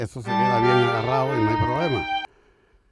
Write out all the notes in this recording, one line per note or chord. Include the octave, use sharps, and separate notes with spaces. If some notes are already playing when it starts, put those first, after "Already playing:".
G3 A5
G4 F5
A4
D#4
G5